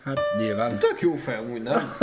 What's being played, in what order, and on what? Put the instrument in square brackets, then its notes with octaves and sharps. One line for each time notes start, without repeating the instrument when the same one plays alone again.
[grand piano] D5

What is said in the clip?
Hát nyilván. Tök jó fel, úgy nem?